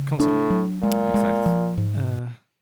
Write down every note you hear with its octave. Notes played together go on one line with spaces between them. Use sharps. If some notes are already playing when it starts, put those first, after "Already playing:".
Already playing: C#3
A2 D4
F#3
A#2 G#3
G#3
F3
G#2